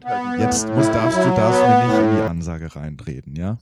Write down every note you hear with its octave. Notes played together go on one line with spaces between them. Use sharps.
B3
A2
E4
F#3
B3
A2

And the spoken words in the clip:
Jetzt muss, Hallo. darfst du darfst mir nicht in die Ansage reintreten, ja?